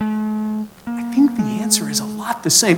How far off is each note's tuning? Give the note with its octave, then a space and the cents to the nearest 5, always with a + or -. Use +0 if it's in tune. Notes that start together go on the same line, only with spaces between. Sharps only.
A3 -45
A#3 +25
G#3 +45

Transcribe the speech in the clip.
I think the answer is a the same.